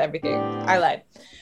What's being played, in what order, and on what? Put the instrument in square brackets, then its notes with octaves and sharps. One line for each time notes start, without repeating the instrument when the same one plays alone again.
[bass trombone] A2 [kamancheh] B3 C4 [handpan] D4 [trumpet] G4